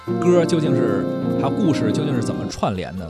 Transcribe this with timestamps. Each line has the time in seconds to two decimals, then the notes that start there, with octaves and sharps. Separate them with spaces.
0.07 A#2 F#3 A#3 F4
0.21 E4
0.35 D4
0.64 D3 F3 G#3 C4
0.93 C4
1.22 A#2 F3 A#3 C4
1.36 C#4
1.64 D#4
1.79 B2 F#3 B3 D4
1.93 G4